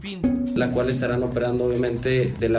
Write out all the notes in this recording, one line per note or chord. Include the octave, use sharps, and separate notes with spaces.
B3 C#4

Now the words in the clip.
Fin. La cual estarán operando obviamente de la